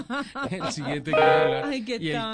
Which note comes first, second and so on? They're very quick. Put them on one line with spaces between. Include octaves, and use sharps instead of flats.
D#5 A#4 G5 B4